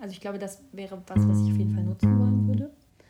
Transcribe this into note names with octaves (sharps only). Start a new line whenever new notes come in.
G#2
G#2